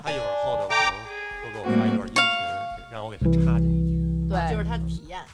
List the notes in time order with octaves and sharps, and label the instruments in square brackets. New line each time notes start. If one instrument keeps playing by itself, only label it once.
[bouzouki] D4 G#5
[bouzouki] A3 [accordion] G5 A#5 D6
[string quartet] G#4
A2 G3 A#3 C4 F#4
[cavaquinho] F5 C#6
[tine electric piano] C2 E3